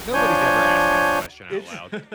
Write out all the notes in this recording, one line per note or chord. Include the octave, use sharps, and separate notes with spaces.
F3 D4 C#5 G#5 G6